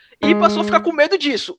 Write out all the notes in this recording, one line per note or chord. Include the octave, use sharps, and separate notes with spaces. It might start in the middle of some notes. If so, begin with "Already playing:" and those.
G#3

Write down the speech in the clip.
e passou a ficar com medo disso.